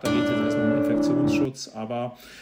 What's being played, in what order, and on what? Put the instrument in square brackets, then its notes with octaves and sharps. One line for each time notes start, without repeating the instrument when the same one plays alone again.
[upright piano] A2 [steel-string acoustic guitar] D4
[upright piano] A3
C#4
E3
A2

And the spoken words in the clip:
Da geht es jetzt erstmal um Infektionsschutz, aber